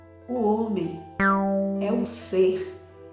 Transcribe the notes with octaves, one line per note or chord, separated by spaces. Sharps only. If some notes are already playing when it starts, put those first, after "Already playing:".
G3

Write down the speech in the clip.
O homem é um ser